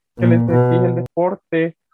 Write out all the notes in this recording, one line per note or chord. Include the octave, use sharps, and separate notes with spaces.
A#2
B2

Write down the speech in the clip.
que les exige el deporte